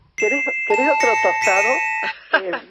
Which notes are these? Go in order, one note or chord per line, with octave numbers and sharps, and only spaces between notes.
C7 E7
A5 E7
A#6 C#7
A#6 B6 C#7 D#7 E7
C#7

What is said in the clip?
¿querés, ¿querés otro tostado? Eh,